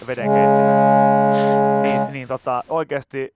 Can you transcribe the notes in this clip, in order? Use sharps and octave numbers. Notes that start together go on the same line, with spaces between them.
C#3 G#3